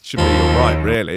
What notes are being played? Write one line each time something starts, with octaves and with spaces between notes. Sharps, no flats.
D#2 F3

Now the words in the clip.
should be your right, really.